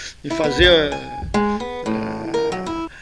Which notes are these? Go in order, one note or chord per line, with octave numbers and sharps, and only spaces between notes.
E4
B3
F#2
G#5
G#3
B3
A2
A#4
F#3
E4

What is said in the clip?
em fazer a, a,